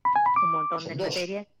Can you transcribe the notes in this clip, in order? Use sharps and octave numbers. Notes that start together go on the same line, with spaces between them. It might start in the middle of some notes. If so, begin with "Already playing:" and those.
B5
G#5
B5
D6